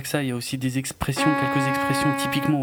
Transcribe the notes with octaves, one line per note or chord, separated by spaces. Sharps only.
C#4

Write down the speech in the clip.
que ça, il y a aussi des expressions, quelques expressions typiquement